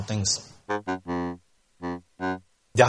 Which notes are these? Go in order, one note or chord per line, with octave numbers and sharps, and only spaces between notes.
G#2
F#2
F2
F2
F#2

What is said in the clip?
of things. Their